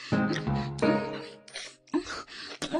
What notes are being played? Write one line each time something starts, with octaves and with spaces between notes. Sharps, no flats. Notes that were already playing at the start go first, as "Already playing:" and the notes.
D#3 G#3 C4
C#2
C#3 G#3 D#4 A#4